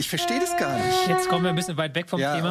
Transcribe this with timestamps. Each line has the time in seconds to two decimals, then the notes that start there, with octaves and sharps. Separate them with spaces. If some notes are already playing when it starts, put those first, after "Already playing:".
0.19 F4
0.47 F4
0.75 F#4